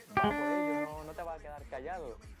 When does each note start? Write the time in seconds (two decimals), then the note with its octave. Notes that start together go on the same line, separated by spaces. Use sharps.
0.17 G4
0.24 G#3
0.31 D4